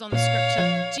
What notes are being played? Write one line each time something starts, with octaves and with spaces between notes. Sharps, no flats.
A#2 C#5 F5
F3